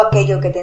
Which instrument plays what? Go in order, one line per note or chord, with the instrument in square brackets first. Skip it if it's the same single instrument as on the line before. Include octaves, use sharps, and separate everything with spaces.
[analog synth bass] C#3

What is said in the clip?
aquello que te